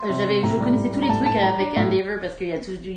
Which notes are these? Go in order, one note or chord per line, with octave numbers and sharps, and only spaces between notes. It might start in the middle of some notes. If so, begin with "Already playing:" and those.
Already playing: C6
C3
C3
A2 A#5
G3
A2
G3
A#5
A2 A5
A2 A5
G3 A#5
D4
A2